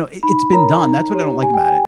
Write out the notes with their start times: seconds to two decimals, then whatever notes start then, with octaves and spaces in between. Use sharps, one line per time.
0.23 D#4 B5
0.53 A#4 C#5 A#5
0.83 D#4
1.13 G4 C#5
1.42 G4 G#5
1.54 G5
1.65 G#5